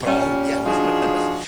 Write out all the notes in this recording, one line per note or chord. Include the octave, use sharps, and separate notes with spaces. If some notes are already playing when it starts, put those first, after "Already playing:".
A#2 G3 C#4
F3 D4 D#4 F4 F#4 G#4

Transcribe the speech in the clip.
Prou! I, aleshores,